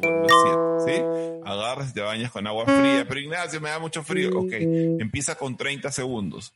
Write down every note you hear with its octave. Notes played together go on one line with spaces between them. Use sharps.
E3 D7
C6 D6 A#6
C#4
F#3
E3